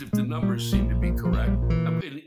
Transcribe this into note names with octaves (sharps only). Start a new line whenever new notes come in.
A#2 G#3
A#2 G3
A#1 G3
A#2 F3
F3
A#1
G3
A#2
E3